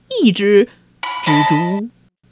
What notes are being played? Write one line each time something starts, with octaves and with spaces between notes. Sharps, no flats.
B5
D#5 A5 B5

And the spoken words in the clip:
一只蜘蛛。